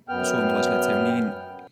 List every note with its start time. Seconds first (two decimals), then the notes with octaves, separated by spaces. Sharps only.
0.09 F#2 B3 G5 F6